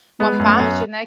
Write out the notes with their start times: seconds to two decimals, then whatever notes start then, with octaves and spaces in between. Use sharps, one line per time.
0.20 G#3 B3
0.40 F#2
0.46 A3
0.60 F#2